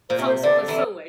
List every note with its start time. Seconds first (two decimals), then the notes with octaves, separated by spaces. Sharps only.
0.09 A#2 C5
0.19 C3
0.27 C5
0.43 D3 D5
0.68 C3 E3